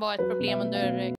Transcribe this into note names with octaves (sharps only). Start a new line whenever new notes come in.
F#3 B4
B2
E5
A3
F5
B2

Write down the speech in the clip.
vara ett problem under